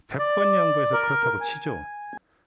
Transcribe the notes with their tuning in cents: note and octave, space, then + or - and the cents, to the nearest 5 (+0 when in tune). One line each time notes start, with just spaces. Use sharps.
D5 +10
A#4 +5
G#5 -5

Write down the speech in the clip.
100번 양보해서 그렇다고 치죠.